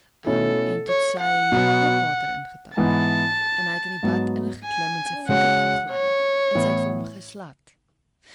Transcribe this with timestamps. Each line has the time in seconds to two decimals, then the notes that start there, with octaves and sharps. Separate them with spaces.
0.26 B2 A3 C#4 E4 A4
0.88 C#5
1.21 F#5
1.52 B2 F#3 B3
2.77 G#2 E3 B3 A5
4.03 G#2 F#3 B3
4.65 G#5
5.28 C#3 G#3 C#4 F#4 C#5 F#5
5.91 C#5
6.55 A2 E3 B3 E4 B4